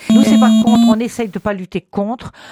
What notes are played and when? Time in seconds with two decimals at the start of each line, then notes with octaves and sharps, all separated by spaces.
0.10 A3
0.27 A3
0.66 A3
0.75 A#3